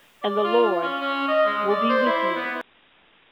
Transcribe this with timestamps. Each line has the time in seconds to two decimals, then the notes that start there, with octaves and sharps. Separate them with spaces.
0.23 D5
0.44 F4
0.63 F5
0.82 C#4
1.01 C#4
1.28 D#5
1.46 G#3
1.70 D5
1.89 C5
2.06 E4
2.36 B3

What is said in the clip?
and the Lord will be with you."